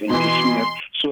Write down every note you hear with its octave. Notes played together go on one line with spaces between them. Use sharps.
B2 E3 C6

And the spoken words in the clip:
en die smeer. So